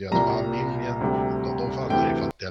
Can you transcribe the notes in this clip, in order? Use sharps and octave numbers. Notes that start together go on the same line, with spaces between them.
C2 A#2 G3 A#5
D2 C3 G3
D2 C3 E3 G5